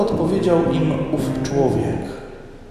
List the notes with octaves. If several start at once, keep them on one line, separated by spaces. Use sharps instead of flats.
F#2 B2 D#3
A#2
F#1 C#3 C4
D1 C#2 C3
E3 F#3
D#1 G2 A#2 E3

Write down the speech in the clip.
odpowiedział im ów człowiek.